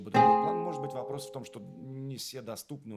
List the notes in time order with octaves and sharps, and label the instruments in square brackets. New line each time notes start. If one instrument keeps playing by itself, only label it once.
[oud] C4 G#4